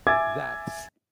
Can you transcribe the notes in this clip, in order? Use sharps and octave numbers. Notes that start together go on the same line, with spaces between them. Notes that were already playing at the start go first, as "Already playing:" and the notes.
E5 G#5 D6 E6 G#6 A6